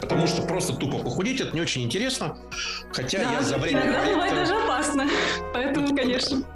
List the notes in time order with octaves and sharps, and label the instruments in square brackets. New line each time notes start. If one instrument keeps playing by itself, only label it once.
[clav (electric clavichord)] E3 F#3 A#4 [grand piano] F4 A4 C#5
[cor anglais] A#4
[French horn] D4 [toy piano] D#4 G4 D5 [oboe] D#5 [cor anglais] G5
[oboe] C#5 [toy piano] F5 F#5
[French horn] F3 [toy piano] G#4 F#5 [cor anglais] C5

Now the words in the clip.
Потому что просто тупо похудеть это не очень интересно. Хотя да, я за время иногда проекта... бывает даже опасно. Поэтому, конечно.